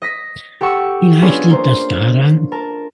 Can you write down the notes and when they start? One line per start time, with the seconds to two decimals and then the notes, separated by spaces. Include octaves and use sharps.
0.02 D#5 A#6 B6
0.61 G4 A4 F#5 C#6 E6
1.22 A3 B3 C#4 D4 F4 G#4
1.50 A#3 C5
2.52 A#4 A5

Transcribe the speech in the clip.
Vielleicht liegt das daran,